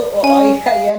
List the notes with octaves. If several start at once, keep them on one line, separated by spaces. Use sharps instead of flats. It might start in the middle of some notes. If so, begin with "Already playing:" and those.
Already playing: D5
C#4 G#5
F5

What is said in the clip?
o Aicha je